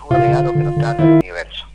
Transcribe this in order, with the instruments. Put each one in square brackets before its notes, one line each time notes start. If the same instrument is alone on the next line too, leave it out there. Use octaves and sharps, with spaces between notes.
[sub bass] C3 [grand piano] F4
[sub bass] C#3
D3
D3
D3
[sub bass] D#3 [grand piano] E4